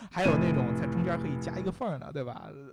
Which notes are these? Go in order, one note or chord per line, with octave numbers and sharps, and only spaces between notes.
F1 A2 E4 D#7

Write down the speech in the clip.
还有那种在中间可以加一个缝的，对吧？